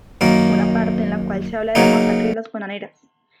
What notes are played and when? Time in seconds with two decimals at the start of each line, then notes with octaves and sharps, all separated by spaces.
0.21 F#2 D#3 A#3
1.75 C#3 F#3 A#3 D#4